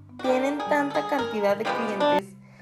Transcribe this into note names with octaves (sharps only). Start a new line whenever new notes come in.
F#4
D3 G3 A#3 G4
G#4
A4
G#4
A#4
C#3 F3 G#3 B3 G4
D4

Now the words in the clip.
tienen tanta cantidad de clientes